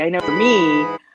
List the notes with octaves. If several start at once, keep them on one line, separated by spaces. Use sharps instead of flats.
G#2 E3 G#3 B5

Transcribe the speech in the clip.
I know for me,